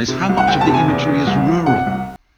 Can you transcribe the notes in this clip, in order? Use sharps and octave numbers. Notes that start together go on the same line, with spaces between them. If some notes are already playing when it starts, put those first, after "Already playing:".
C3
C2
F#5
F#1 G5
A5
C3
G#5
E2
E3
C2
F3
C3 F#5
C2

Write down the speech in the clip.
is how much of the imagery is rural.